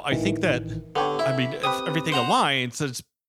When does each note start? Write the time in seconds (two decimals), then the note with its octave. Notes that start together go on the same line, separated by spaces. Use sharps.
0.12 A1 D#3 E3
0.96 D3 B3 G4 C#5
1.19 E4 B5
1.63 C4 G4 B4 D#6
2.12 C5 F#5 A#5